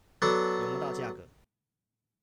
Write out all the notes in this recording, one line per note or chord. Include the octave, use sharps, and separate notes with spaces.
F#3 B3 D4 A4